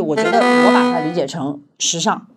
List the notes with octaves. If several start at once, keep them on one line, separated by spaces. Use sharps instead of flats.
A3
F4
G4
B3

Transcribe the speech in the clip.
我觉得我把它理解成时尚。